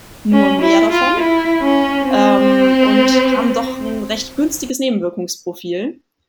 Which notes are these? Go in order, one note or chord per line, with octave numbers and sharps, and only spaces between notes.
C#4
E4
F4
E4
C#4
C4